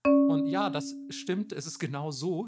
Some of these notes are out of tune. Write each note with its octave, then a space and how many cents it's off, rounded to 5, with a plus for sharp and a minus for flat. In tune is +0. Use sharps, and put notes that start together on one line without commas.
C#4 +0 D5 -10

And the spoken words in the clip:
Und ja, das stimmt, es ist genau so.